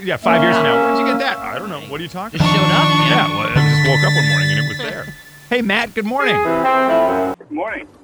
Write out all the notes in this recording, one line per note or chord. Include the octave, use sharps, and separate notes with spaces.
A#3 C#4 E5
D#3 F3 D4 C#6
D3 A6 B6
G#4
C3 E3
C4
F3 A3 E4
F#2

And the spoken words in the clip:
know. Yeah, five years from now. Where'd you get that? I don't know. What are you talking Just about? showed up, man. Yeah, well, I just woke up one morning and it was there. hey, Matt, good morning. Good morning.